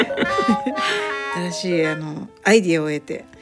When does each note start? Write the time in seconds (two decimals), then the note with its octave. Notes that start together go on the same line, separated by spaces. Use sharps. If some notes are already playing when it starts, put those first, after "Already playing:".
Already playing: F5
0.10 C#5
0.24 F4
0.29 G4 C#5
0.50 G#5
0.70 D#5
0.75 G4
0.88 F4 G#4
0.99 D#4
1.10 C#4 C#6
1.31 A#5
1.51 D#5
1.71 C5
1.84 F4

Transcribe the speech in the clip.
新しいあのアイディアを得て